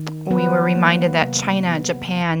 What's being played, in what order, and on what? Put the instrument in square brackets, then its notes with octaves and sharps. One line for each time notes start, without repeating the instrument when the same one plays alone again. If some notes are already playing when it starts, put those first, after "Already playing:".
Already playing: [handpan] D#3
F#3 B3 B4
A#3
C3
B3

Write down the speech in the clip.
we were reminded that China, Japan,